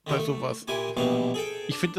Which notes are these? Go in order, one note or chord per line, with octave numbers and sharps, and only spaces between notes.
D3 D#3 G4
A3
A#2 E4 G4 G#5
A#1 B2 E3 G3 F5
G#4 A4 G5
D4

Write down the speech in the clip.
bei sowas. Ich finde,